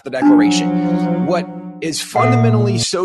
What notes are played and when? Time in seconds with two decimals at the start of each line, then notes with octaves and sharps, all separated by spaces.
0.22 F3 F#3 D4
2.16 A#2 A4 E5 F#5